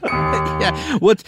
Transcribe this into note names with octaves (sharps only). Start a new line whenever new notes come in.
D#2 D#6 C#7